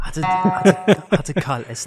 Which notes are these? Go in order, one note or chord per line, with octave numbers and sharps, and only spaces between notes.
F#3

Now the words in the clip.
Hatte, hatte, hatte Karl S.